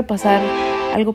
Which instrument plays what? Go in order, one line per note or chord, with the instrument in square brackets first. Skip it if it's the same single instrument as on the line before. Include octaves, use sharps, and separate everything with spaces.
[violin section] A3 C4 E4 G4 G5
G#5